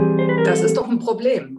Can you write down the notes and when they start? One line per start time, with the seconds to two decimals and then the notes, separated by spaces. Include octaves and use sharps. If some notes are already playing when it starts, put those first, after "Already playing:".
Already playing: E3 G3 C4 G#4
0.19 C5
0.29 B4
0.38 A#4
0.48 A4